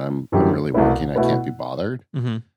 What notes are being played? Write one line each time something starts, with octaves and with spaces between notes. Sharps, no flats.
F#2 E3 G3 D4 G4
C2 B2 A3 E4 B4
B2 A3 E4 B4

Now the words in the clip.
I'm I'm really working. I can't be bothered mhm.